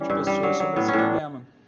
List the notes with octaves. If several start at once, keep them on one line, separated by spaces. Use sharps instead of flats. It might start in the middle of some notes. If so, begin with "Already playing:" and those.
Already playing: E3 G3 C#4
G2
G3
F#3
F#3
A2 B3
C#4
A2
D4